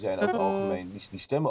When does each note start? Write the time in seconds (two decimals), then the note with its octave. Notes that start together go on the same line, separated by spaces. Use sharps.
0.21 G#3
0.27 F#4
0.33 A#3
0.38 G3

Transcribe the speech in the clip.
zijn over het algemeen, die, die stemmen